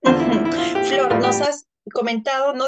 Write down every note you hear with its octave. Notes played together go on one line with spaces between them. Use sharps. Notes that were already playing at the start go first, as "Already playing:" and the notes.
E2 D3 F3 C5
E4
E4
E4
F4
G4
G4
A2 G3 F4
G4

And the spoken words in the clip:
Flor, nos has comentado, ¿no?